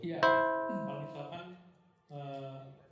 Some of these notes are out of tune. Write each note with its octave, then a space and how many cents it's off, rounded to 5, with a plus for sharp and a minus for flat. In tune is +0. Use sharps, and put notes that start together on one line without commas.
E4 -15 C5 +0